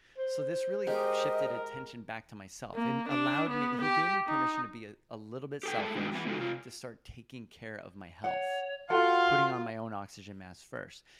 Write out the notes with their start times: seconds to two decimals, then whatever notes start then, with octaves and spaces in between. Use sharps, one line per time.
0.18 C5
0.87 G#3 G4 A#4 D#5
2.74 A#3
3.09 D4
3.50 B3
3.82 G4
4.27 D#4
5.63 G4 A4 G5
5.77 G#3 E4 A4
5.95 D#3 G3 G#3 D4 F#4 G4
6.15 E3 B3 E4
6.26 C#3 G#3 D#4 F4 F#4 A4
6.38 C3 F4
8.24 C#5 F#5
8.90 F4 F#4 A4 F5 F#5 C6